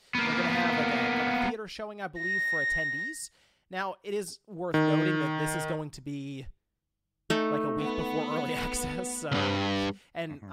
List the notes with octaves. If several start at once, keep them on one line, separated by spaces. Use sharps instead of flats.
A#3 B3
A#6
D#3
A3 D#4
B3
C#2 G2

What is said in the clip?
They're going to have like a like a theater showing, I believe, for attendees. Now, it is worth noting that this is going to be like a week before early access. So, and mm-hmm.